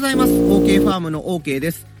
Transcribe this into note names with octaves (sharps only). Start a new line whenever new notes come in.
A#1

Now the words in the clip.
ございます。OK ファームの OK です。